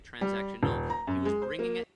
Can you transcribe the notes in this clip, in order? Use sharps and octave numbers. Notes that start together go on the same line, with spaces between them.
G3
D#1
A#5
F#2
G#3
C5
A#3